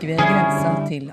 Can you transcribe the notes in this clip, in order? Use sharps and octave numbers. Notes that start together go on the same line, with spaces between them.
D3 G3 C#4 E4 G#4